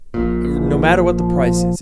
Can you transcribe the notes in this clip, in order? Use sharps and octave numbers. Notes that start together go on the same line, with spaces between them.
A#1 A#2
B2 E3 G#4
F3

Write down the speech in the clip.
no matter what the price is.